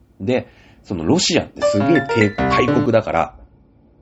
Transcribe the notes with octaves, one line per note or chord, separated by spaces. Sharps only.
D5
C#3
A6
A#4
B6
C2
C#6
D3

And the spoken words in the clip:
で、そのロシアってすげえ大国だから、